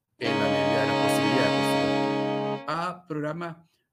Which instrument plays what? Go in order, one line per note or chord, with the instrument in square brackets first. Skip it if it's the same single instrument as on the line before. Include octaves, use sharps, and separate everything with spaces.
[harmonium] C#3 G#3 D#4 [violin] A#3 C#4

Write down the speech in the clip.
en la medida de las posibilidades, por supuesto, a programas